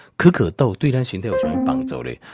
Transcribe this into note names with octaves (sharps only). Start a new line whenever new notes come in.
C5
A#3
C4